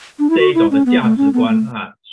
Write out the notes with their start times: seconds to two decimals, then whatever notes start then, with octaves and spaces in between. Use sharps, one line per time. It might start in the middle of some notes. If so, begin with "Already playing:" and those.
0.19 D4
0.30 E4
0.39 F#4
0.55 E4
0.71 C#4
0.86 B3
1.03 A3
1.18 C#4
1.34 B3
1.49 A3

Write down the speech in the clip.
这一种的价值观啊，